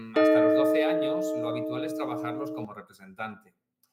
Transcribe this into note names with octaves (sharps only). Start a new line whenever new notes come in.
D#4 A4 D#5